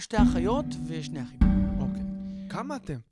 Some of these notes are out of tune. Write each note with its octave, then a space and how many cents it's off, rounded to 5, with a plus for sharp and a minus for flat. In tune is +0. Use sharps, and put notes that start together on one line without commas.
D3 +0 B3 +0
G3 -25 D#4 +15